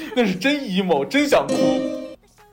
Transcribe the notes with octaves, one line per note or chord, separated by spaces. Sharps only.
C4 D#4 D5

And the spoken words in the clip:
那是真 emo，真想哭。